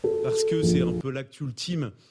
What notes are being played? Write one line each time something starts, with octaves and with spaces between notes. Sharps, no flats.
A4
A#1